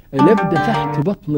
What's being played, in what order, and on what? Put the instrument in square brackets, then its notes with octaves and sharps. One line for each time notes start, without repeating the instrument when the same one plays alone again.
[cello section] G3 [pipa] D4
[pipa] G3
[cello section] D3 [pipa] G4
[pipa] A#3